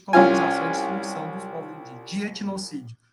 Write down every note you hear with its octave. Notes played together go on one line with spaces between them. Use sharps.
C2 C#4 F4 G#5